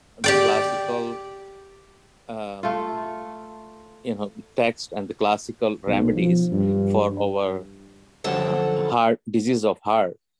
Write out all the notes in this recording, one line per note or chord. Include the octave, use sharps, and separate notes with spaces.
G4 D5 G5
A3 F4
B1
F3
G2
F#2 D3 F3 F#3 A4 F#5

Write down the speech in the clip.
the classical um, you know text and the classical remedies for our uh, heart disease of heart